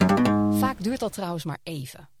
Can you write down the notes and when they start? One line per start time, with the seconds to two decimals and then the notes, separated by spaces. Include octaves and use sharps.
0.01 F#2
0.09 G2
0.17 B2
0.25 G#2